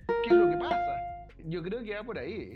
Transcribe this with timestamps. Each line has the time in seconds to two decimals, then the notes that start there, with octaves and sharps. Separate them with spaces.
0.09 A#4
0.30 F4
0.71 F5